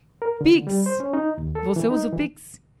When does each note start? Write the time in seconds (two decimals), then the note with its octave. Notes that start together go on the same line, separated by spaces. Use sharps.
0.22 A#4
0.41 D3
0.67 G3
0.86 C5
1.00 C#4
1.13 D#4
1.38 D#2
1.55 A4
1.76 E3
1.91 D#4
2.13 E3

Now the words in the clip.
Pix. Você usa o Pix?